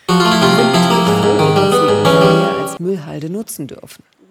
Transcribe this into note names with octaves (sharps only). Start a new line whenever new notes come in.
F3 F#4
A3 F4
E4
C3 F4
C3
F3 E4
A#3
G#2
G#2
D#3
G3
B3
G#2
E3 C#4
G3